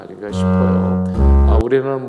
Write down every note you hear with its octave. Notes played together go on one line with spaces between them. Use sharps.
F#2
C#2